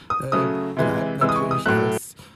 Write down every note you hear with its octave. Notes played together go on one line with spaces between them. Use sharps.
D#6
C#3 F#3 A3 D#6
C3 E3 G#3
C3 E3 G#3 E6
D#6
C#6
D#6
A2 F#3 A3 F#6